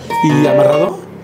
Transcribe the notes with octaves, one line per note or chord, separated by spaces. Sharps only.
A#4
B2
G3
C#5